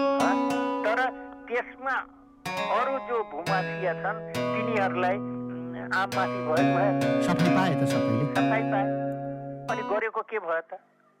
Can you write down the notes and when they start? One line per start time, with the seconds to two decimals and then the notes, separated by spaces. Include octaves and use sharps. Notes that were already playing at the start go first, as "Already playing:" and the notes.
Already playing: C#4
0.20 B3
0.50 B3
2.45 F#3
2.57 G#3
3.46 E3
4.35 B2
6.12 B2
6.57 C#3
7.01 B2
7.39 B2
7.45 C#3
7.90 B2
8.35 C#3
9.69 B3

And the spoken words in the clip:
तर त्यसमा अरू जो भूमाफिया छन् तिनीहरूलाई आम माफी भएको भएन। सफाइ पाए त सबैले। सफाइ पाए। अनि गरेको के भयो त?